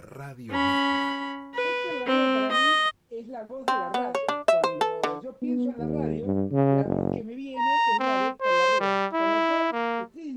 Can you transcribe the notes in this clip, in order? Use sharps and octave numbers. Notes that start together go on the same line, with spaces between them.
C#4 B5
B4
C4
D#5
C4
B3
C#5
D4
E5
C5
A4
D3
B3
D#2
G2
C#3
F#1
A#5
C4
C5
G3
E4
A#3